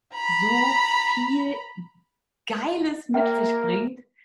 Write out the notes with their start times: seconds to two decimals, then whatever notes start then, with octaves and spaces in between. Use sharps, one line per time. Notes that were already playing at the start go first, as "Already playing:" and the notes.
0.14 A#5 B5
3.14 A#3 A#4 E5 G5